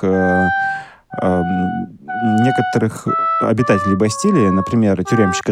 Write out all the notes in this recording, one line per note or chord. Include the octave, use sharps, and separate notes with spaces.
G5
F#5
F#5
E5
D5
C#5
G4